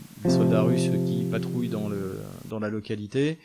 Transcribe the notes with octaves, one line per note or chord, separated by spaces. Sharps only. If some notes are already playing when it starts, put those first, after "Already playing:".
C3 F3